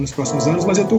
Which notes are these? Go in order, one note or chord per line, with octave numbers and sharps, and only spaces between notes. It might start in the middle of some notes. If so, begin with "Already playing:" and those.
A2 D3 A3 A#3 C4 E4
C3 E3 F#3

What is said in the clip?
nos próximos anos. Mas eu tô